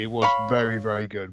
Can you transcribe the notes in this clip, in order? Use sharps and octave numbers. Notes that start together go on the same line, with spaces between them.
C#5 F5 B5